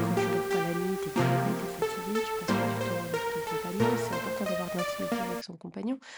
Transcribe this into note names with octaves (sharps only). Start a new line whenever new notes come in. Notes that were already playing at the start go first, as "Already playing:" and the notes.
Already playing: A2 F3 A#3
G4
G4
C3 F3 A#3
A4
A4
A2 G3 A#3 C5
C5
A#4
A4
A#2 A3 A#4
C5
D#5
D5
A#3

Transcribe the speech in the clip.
Quand tu dors pas la nuit, tu es crevé, tu es fatigué, tu passes pas du temps avec ton compagnon. C'est important d'avoir de l'intimité avec son compagnon,